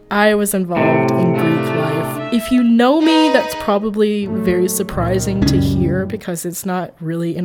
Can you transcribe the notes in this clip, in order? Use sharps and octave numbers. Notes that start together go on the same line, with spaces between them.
A2 C3
A3 D4
E5
D#4 B4
G#2 F#3 A3
C#2 A#2 D#3
C#2 F#2 A2 G3 G#3 C#4